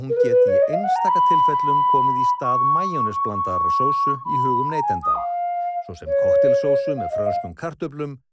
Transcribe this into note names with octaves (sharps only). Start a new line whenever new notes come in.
A#4
B4
B4
C#5
D#5
F5
F#5
A#5
B5
B5
C#6
C#6
B5
A#5
G#5
D#6
F5
C#5
F5
D#5
F5